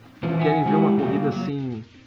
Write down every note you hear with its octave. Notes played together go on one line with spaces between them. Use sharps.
E3 F3 C#4 E4 F#4
E5 F#5 G#5
F3 G#3 E4 F#4 G4
C#3 G3 A3 F#4 G4
A#3
F#3